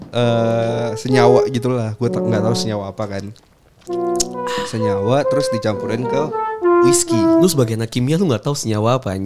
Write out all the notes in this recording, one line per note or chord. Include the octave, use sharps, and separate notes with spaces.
C2 A#2 F#3 A#3 B4
A4
G#4
D2 D3 F#3
B2 F#3 B3 F4
B4
B4
C5
B2 G3 A#3 B4
A#4
A4
F4
E4